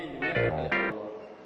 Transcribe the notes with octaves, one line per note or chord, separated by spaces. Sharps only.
F#4 A4 D#5
A#1 F4 B4 D5
D#2
G3 C4 F4 G4 A#4